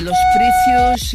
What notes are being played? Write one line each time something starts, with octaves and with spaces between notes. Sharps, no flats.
F#5